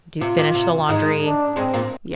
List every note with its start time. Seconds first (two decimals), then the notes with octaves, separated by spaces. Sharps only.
0.21 C3 F4
0.39 C3
0.55 C3
0.89 G#2 G#3 D#4
1.23 D4
1.56 G#2 G#3 C4
1.73 A#2 A#3